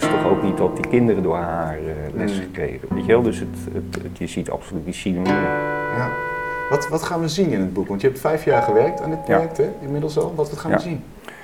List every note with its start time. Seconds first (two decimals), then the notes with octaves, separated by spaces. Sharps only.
0.02 A2 D#3 F3
2.91 F#2 F#3 G#3 B3
5.25 D3 F4 F#4 B4
8.50 C#5 G#5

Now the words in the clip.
ze toch ook niet dat die kinderen door haar eh, les Mm. kregen. Weet je wel, dus het, het, het- je ziet absoluut die synoniemen. ja. Wat, wat gaan we zien in het boek? Want je hebt vijf jaar gewerkt aan dit Ja. project, hè? inmiddels al. Wat, wat gaan Ja. we zien?